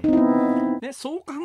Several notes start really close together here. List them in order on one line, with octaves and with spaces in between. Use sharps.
D#4 C4 E4 B3